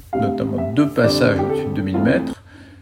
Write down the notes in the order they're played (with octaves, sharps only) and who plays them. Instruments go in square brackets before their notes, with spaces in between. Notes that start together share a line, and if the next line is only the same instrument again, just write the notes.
[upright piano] D2 C3 G3 F5
E5
F2 D3 G3 D5
G4
A4
F2 E3 A3 F4